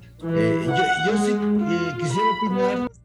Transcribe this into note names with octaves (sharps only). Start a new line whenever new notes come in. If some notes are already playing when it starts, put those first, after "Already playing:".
E3
F#5
G#3
F4
B5
B3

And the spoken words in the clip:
Eh, yo, yo, sí eh, quisiera opinar